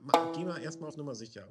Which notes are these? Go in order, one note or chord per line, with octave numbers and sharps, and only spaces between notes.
E3